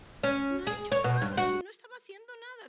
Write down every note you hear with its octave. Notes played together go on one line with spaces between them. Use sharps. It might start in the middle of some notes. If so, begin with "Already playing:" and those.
C#4
G#4
C#5
B2
G2
F#4